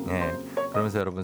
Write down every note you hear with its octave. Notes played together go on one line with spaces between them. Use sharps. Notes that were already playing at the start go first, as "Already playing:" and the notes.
Already playing: F2 C#3 F#3 A#3
C5 C6
C#5 C#6
D#5 D#6